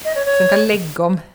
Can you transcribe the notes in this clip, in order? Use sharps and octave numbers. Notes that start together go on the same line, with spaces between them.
D#5
C#5
C#5